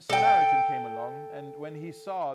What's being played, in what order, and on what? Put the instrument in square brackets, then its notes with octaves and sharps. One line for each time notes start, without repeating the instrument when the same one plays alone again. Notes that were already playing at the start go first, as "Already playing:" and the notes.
[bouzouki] A4 G5